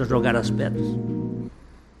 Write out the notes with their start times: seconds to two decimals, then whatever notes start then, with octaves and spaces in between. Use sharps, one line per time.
0.10 G#3 B3 F4 A#4
0.43 A#2 G#3 D#4 G#4
0.74 B2 A#3 D#4 F#4 A#4
1.07 F3 B3 D#4 F#4 A#4